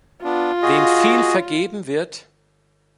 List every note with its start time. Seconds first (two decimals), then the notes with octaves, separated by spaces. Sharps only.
0.24 B3 D4 F4
0.63 F#4 G#4 D#5